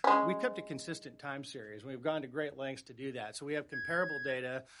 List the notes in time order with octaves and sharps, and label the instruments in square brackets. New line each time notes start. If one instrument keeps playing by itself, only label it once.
[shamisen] G#3 C#4
[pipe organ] G#6